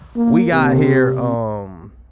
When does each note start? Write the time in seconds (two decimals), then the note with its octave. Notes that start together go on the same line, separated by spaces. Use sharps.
0.16 A#3
0.53 C3